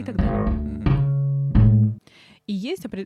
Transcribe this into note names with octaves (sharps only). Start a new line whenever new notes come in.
G#1
D2
C#3
A2 G#3